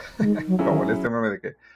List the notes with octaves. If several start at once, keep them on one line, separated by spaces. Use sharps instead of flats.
A3
D#3 G#3
F#3
F#3 C#4 E4 G#4
D#3